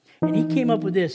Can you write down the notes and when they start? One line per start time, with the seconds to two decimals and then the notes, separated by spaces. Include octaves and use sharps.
0.22 E3 D#4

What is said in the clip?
And he came up with this.